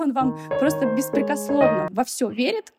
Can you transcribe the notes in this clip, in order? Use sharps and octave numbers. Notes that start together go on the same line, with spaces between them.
D#3
C#5
D#3
C5
G#3 C#5
C#5
D#3 D#5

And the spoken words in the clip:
он вам просто беспрекословно во все верит.